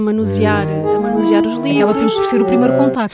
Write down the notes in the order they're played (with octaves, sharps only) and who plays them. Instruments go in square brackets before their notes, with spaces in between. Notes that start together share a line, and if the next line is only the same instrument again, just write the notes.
[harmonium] G2
D#3
G#4
A#3
E4
D#3
G#4
A4
G4
F#3
C3